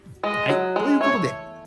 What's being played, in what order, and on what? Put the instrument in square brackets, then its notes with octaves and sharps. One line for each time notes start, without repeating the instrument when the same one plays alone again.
[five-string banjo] G#3 [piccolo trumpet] D#5
[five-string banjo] F#3
G#3
[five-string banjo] A3 [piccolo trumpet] C#5